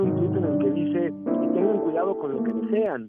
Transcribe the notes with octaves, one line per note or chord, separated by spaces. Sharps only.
G#2 C3 D#3 F#3 D#4
G3 D4
A#3 C4 D4 E4 F4
E4 G4 A4
A3 A#3